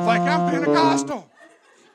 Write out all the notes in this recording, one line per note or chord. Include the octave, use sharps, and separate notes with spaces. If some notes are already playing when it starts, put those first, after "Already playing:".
Already playing: F3
E3
D3
C#3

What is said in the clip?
to think I'm Pentecostal.